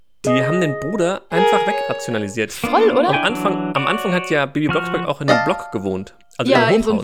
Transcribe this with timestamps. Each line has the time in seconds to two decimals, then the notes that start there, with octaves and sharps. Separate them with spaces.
0.25 G#4 D#5
1.32 G#4 A#4
1.71 C#5
2.64 A#3 B3 D4 F4
3.13 D4 E4 G5 G#5
3.29 E3 F#3 D4
3.76 F#4 C#5 D5
4.69 F3 F#4 F6
5.28 D5 D#5 F5 F#5 A5
6.55 E5